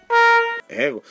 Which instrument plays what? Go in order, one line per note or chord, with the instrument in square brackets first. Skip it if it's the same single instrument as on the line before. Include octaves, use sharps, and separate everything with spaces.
[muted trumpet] A#4